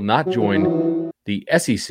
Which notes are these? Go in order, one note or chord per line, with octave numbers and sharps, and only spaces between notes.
F#3
E3
D#3
F#3
E3